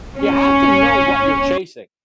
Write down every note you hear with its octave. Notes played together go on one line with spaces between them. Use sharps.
C#4